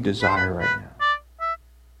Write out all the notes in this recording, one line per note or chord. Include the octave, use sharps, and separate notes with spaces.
B4
C5
B4
B4
D5
E5